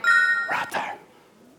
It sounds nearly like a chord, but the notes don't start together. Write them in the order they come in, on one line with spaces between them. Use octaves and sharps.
F6 A#6 F#6